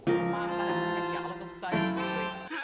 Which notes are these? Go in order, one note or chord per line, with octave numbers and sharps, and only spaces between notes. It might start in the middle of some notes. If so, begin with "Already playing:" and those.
C#2 F3 A#4
F4 C5 A5
A1
F#2 A3 E4 F4 G5 A5
G4 A4 C5